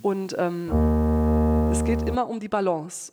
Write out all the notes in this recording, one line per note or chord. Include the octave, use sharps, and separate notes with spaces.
D#2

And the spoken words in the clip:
Und ähm, es geht immer um die Balance.